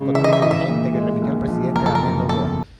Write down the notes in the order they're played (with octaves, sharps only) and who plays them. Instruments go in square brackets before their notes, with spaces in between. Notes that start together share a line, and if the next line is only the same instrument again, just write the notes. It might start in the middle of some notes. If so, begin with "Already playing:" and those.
Already playing: [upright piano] G#1 C#3
[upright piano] E3 [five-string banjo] E5
[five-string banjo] D#5
E5
[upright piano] E3 [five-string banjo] D#5
[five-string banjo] E5
[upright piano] A#2
G#3
A#1
F3
[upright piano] F#1 [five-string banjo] A#4
[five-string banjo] A4
A#4
[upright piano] F#1
[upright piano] E2 [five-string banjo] A4